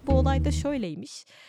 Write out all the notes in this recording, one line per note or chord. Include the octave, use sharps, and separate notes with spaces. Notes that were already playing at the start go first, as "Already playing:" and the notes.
D#2 E3